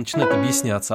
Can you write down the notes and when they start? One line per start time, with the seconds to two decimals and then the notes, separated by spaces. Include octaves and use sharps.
0.14 E4
0.22 B4
0.31 C#4